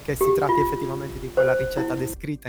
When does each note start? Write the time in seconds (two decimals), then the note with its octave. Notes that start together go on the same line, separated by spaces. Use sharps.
0.21 G4
0.49 F4
1.37 C5
1.77 E4